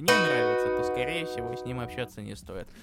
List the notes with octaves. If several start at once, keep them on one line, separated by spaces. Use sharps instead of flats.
D#4 F#4 B4